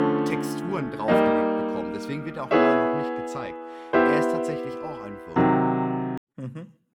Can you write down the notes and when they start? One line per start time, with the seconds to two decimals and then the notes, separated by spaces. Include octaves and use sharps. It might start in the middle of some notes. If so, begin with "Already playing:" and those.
Already playing: D3 F3 A3 C#4
1.08 G3 A#3 D#4
2.51 B3 E4 G#4 C#5 E5
3.93 B3 E4 G4 C5 E5
5.36 C3 D#3 F#3